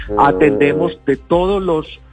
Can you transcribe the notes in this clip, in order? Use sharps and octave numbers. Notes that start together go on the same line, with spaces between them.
G#2
F#2
G#2
F#2